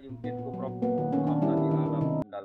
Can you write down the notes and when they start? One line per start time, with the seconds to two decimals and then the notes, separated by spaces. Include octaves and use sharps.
0.09 A#2
0.24 A#2 B3
0.38 A#2
0.54 F#3
0.68 A#2
0.82 A#3 B3
0.98 D#3
1.12 D#3 C#4
1.27 D#3 D4
1.42 G3 E4
1.57 D#3
1.71 D#3
1.86 D#3
2.01 C3 D#4